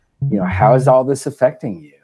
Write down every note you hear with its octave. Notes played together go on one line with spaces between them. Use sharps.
C#3
G3
F#3
F#2
C#3